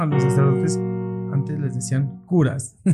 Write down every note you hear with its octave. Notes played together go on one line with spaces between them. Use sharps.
A#2 F#3 A#3 F#4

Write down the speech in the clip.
A los sacerdotes, antes les decían curas.